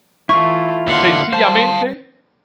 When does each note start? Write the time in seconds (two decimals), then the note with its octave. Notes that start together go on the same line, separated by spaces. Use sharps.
0.29 E3 A3 E4 F4 C#6
0.87 D#2 D3 F5 F#5 C6
1.33 G3 C5 F5 A5